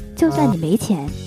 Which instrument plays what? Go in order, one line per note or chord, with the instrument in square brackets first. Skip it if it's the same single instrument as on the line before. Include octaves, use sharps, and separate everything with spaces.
[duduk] C#3